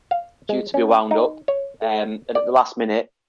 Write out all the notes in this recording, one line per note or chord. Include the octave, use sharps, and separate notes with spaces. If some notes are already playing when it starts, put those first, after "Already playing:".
F5
G#3
C#4
D#4
C#5
A4
D5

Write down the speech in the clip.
due to be wound up, um, and at the last minute,